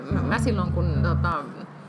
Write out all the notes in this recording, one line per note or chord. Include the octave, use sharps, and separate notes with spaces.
F2 D3 C4
B3
A#3
F2 D3 A3
G#3
E2 C#3
E2 C#3 G#3